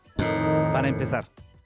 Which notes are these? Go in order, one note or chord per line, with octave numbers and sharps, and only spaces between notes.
F2 A2 D#3 D#4